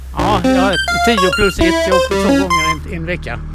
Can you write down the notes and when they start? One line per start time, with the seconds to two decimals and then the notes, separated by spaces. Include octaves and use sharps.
0.19 A#1
0.44 C4
0.73 G6
0.88 F5
1.18 C#5
1.33 F6
1.61 E4
1.92 C5
2.11 G3
2.29 C#4
2.50 C6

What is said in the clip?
Ja, jag har ett 10 plus 1. Jag åkte två gånger i en, en vecka.